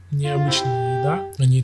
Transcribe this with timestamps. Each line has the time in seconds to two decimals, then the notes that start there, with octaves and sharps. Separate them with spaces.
0.25 F4
0.35 F4
0.48 C4 E4 G4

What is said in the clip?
необычная еда. Они